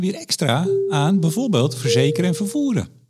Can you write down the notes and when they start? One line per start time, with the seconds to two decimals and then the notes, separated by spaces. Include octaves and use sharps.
0.65 G4
1.85 A#4